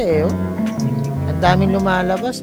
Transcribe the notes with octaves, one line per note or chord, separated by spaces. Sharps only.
F#2
A3
C#3
F2
D3
A#3